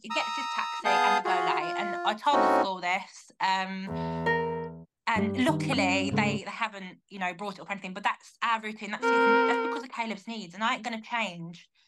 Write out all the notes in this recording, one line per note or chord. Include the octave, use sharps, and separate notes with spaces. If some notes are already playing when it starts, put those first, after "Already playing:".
A#5 D#6 E6
B3 G#4 F5 A5 D#6 G6
F4 F#4 G#4
F4
A2 C4 C#4 D#4 F#4
E2
A#4
G2 G3
G2 D#3
G2 C#4
G#2 C#3 G#3 A3
C4 A#4